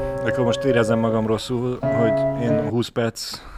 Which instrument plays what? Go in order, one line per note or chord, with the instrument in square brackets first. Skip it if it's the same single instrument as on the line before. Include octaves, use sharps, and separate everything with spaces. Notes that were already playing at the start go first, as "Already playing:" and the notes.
Already playing: [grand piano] C3 [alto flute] C#5
[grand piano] C#3 [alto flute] E5
[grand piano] D3 [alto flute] D#5